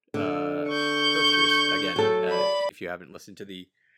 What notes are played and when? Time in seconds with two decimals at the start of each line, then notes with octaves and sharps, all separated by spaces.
0.14 D3
0.68 C#6 G6
1.96 F#3 A4
2.29 D5 B5